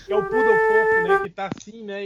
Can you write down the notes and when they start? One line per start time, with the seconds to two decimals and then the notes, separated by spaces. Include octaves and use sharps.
0.09 G4
0.31 A4
1.07 G4